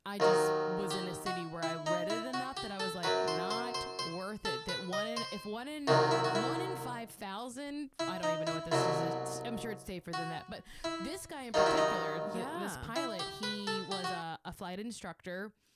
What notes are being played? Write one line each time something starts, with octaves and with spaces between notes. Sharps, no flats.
D#2 D#3 F#3
G4
F#4
E4
D#4
E4
F#4
G4
A4
F#2 F#3 B4
C5
C5
C5
C5
A4
B4
D#5
C5
C2 C3 D#3 F#3 F#4
E4
F#4
E4
E4
D#4
E4
C2 B2 F#3 E4
F#4
E4
G2 D#3 F#3 D#4
E4
D#4
E4
G4
B4
A4
G4
F#4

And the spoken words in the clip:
I just was in a city where I read it enough that I was like, not worth it. That one in if one in one in five thousand, I don't even know what this is. I'm sure it's safer than that. But this guy in particular, the, Yeah. this pilot, he was a, a flight instructor.